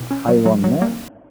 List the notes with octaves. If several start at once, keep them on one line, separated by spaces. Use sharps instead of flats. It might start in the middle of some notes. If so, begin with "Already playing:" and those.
Already playing: B2
C#4
F#3
F#3
F#3
A#3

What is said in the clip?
hayvonni